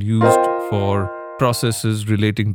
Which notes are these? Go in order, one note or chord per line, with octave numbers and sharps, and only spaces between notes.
F4 A#4 C5 D#5 G5